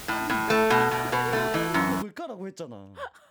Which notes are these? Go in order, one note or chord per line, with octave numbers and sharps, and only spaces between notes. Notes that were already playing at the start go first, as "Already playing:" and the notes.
A2
A2
A3
B2
B2
B2
A3
E3
F#2